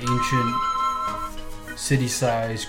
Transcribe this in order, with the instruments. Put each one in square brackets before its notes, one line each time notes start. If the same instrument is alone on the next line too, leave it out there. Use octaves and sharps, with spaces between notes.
[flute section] C6 E6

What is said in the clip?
ancient city-sized